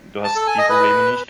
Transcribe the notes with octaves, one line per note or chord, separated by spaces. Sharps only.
A5
A4
G#5
D#5
B4